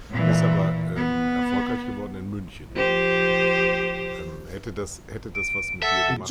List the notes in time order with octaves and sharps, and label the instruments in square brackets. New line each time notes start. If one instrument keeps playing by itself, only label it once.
[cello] A#2 E3
B3
[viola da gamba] F3 G4 C5
[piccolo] D7
[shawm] A4 [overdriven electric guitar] E5 [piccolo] F#5